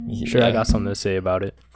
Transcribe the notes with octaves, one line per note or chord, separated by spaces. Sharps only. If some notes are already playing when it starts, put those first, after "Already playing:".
Already playing: A#3
A#3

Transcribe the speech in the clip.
Sure i got something to say about it